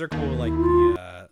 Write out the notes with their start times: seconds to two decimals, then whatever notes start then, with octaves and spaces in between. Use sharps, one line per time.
0.12 D#2
0.43 E4
0.58 F4